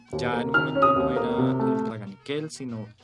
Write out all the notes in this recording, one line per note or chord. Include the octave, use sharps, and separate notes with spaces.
D#2
A#3
D#3 F6
C#4
D#6
D#2
A#3
C3
A3